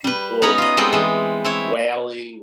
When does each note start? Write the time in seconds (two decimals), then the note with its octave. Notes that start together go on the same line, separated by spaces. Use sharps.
0.04 G3 B4
0.42 B3 C#4 D#4 C#5 A#5 B5
0.58 F4 D#5
0.77 G3 G#3 B3 C4 G4 A4
0.92 E3 G#3
1.44 C4 E4 C#5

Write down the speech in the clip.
people wailing,